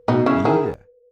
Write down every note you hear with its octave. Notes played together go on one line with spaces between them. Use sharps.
B2 B3 D#4
C#3 C#4 E4
D#3 E4 G#4